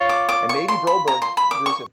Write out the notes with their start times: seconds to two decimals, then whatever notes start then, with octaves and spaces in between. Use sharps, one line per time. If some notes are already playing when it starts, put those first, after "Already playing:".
Already playing: F4 C#5
0.09 D6
0.29 D6
0.49 C#6
0.68 C6
0.87 B5
1.08 A#5
1.22 C6
1.37 B5
1.51 D6
1.66 C#6